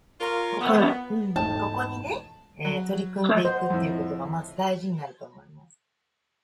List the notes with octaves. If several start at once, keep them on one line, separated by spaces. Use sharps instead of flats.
F4 A#4 C#5
B3
E1 E2 G#2 A3 D#4 A5 G6
F#3
C5 D#5 F#5
F2 A2